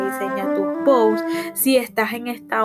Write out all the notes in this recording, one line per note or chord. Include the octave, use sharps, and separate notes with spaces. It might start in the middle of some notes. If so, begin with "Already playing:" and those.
Already playing: C4
D4
E4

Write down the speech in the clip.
diseña tus posts, si estás en esta